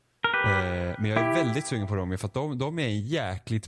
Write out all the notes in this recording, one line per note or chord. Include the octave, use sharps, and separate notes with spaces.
A#4
G4 B4
E4 G4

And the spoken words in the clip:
Eh, men jag är väldigt sugen på dem för att de, de är en jäkligt